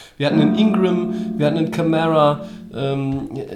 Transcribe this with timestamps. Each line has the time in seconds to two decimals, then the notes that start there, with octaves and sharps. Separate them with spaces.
0.29 G2 F3 F#3 A3 A#3 D4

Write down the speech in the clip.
Wir hatten einen Ingram, wir hatten einen Camara. Ähm,